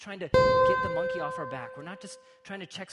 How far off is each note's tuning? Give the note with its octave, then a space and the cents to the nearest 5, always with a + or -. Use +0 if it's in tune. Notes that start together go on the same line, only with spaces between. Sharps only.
C5 -25